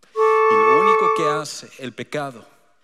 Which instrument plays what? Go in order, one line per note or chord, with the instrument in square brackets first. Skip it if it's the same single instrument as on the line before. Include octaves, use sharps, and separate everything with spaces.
[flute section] A4 C#6 D6